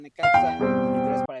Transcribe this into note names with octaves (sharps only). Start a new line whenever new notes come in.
F5
E2 G5
B2 G3 C4